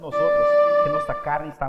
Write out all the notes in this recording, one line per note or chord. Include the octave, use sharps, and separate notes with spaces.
D5